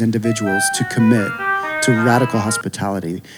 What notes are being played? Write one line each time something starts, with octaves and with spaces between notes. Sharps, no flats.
E5
G5
F#4
B4
A#3
G4
D#4
F3
E4
G#3
A#4